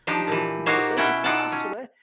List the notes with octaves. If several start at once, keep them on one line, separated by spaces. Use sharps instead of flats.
F3 D4 D#4 G4
A#2 E3
A#3 D#4 F#4 G4 C5 C#5
B2 C#4 E4 F#5 G5
D#4 F4 A4 D5 F#5 A5
C#4